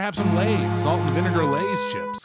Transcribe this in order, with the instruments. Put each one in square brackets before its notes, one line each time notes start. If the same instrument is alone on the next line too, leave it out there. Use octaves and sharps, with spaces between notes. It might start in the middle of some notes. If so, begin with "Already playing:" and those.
[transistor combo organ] G#2 F3 [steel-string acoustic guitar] G#3
[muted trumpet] B4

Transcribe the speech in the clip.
have some Lay's, salt and vinegar Lay's chips.